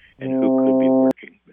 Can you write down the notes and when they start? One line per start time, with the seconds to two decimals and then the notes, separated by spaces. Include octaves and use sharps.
0.21 C3